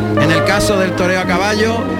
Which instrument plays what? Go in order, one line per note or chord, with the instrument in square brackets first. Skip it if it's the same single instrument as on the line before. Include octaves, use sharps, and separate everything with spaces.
[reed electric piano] D5
C5
D5
D#5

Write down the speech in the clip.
en el caso del toreo a caballo